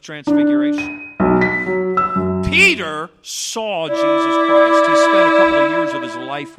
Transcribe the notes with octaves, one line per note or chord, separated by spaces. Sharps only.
D4
D#7
B1
B6
F#3
E6
F#2
E4 D5